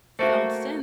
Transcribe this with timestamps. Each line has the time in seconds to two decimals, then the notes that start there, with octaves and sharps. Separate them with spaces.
0.19 A3 A#3 F#4 C5 E5